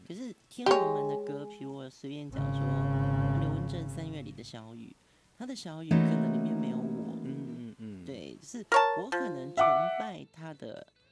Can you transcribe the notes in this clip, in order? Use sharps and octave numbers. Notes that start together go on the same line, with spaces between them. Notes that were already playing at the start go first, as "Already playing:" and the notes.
G#3 G4 C#5 C6
G#1 C#3
E3 A3 A#3 C#4 D#4 F#4
A#4 C#5 A5
F3
E5 F#5 D6